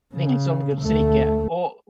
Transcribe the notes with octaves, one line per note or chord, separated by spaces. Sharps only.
C#3
D2 A3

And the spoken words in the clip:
lignelse om Guds rike. Og